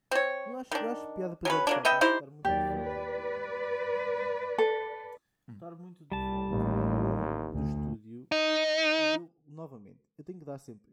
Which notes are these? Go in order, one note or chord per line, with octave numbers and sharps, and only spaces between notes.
C4 C#5
D#3 D4
F#3 C#4 B4
F#3 A#3 D4
B3 D#5 E5 G5
D#4 E4 G4 C5
D#2 F#3 G4 D5
B4 D5
A4
C2 G3 A5
A1 D#2 A2
D2
D#4